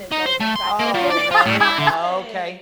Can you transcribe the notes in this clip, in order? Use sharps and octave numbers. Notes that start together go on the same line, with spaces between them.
D#4
C5
A3
C6
A#3
F3
D5
F4
A2
E4
D3